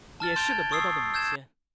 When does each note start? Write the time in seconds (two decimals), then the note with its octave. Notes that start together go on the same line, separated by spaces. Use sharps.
0.20 A5 F6 A6
0.36 C6 G6 D7 F7 G7
0.51 G#6
0.71 C6 C#6 D#6 E6 C7
1.14 E6 G6 G#6 E7